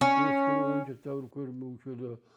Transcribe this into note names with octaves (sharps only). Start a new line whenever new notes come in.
C#4